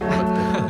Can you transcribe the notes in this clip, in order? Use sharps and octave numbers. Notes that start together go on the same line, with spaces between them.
F#3 A3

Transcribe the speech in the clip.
bi bila trda.